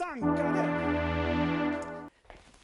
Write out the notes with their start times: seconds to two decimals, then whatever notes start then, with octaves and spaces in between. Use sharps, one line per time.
0.21 E2 D4